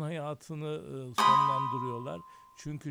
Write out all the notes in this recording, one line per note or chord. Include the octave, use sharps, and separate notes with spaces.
B5 C6 D#6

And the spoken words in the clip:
hayatını e, sonlandırıyorlar. Çünkü